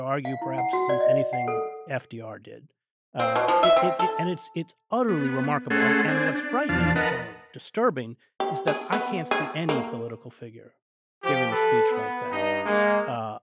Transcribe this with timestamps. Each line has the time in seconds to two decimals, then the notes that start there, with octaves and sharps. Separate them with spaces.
0.25 F5
0.42 E4
0.58 F#5
0.73 F#4
0.89 D5
1.01 D#5
1.33 F#5
1.48 A4
3.19 C4
3.36 B2
3.48 F3
3.63 E5
3.76 C4
3.99 A4
5.09 B3
5.70 A3 C#4 G#4 A4 F#5 C6
6.08 C4 D4 G#5
6.35 D4
6.69 E2 F3 D4 F5 A5
6.96 A#4 B4 D#5 F#5 A5
8.40 G4
8.67 G#4
8.92 B3
9.31 G#4
9.69 A#3
11.23 F3 G4
11.52 A4 B4
11.92 B3
12.32 G2 D#4
12.66 G#3 A#3